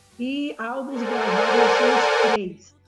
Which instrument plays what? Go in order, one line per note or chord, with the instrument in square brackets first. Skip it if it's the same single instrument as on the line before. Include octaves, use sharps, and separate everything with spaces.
[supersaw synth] A4 A#4 C5 D5 F#5 G#5